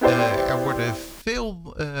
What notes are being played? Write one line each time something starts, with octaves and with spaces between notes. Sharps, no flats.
B3 E4 G4 C5 D5